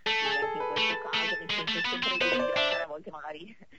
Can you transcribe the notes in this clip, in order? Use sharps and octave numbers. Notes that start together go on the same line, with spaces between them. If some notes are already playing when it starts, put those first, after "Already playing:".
A3 A4
G#4
A4
B4
A3
A3
G#3
A3
B3
C4
B3 C5
C5
D5
D4 E5